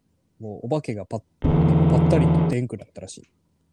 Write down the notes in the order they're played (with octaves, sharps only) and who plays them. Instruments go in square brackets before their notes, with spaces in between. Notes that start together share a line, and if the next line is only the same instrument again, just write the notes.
[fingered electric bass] E2 D3